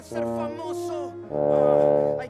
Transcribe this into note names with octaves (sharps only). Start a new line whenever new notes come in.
A#2
F4
D2